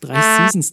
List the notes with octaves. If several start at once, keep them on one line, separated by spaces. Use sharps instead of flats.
A3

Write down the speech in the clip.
drei Seasons